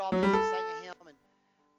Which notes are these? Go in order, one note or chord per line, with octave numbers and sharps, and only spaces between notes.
F#3
G3
A4